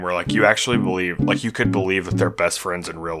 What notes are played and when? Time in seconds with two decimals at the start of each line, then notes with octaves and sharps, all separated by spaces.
0.26 C#3 G#3 B3 D4
0.73 C#3 G#3 B3 D4
1.19 C#3 G#3 B3 D4
1.64 A2 F#3 C#4
2.11 A2 F#3 C#4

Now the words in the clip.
where like you actually believe like you could believe that they're best friends in real